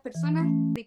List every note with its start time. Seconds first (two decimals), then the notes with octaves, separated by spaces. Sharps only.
0.15 E3
0.40 A3 C#4